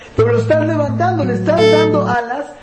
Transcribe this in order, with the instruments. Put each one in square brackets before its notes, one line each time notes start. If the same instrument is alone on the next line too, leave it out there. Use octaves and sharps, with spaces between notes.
[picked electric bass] A2
A2
A2
F#3
[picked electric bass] A2 [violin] A4
[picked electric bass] F#3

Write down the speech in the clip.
pero lo estás levantando, le estás dando alas